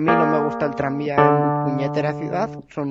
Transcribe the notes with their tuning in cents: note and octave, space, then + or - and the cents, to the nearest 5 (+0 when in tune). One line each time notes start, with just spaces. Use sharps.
A#3 +0 G#4 -30 D5 +0
D3 +0 A4 +0 D5 +0